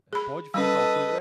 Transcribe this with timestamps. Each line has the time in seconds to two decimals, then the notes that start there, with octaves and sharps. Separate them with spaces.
0.13 G#4 B5
0.54 G3 C#4 A4 B4 D#5